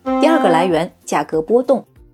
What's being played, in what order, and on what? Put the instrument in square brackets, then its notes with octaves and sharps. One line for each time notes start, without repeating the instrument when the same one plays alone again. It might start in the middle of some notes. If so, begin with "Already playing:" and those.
[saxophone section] C4